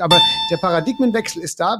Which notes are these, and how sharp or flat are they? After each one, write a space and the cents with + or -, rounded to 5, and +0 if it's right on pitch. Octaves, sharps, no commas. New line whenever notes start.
A5 +15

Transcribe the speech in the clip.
Aber der Paradigmenwechsel ist da.